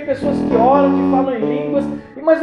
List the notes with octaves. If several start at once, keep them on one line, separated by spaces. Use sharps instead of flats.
E1
C2
F#2
D3
D2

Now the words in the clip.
pessoas que oram, que falam em línguas, mas